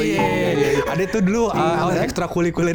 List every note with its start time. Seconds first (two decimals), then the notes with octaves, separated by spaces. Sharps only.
0.18 B2 G#3 C#4 A5
0.46 F#4
0.55 G#4
0.65 A4
0.75 B4
0.86 C#5
1.54 C#2 C#3 F3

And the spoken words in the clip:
Iya, iya, iya. Ada tuh dulu uh, ekstrakurikuler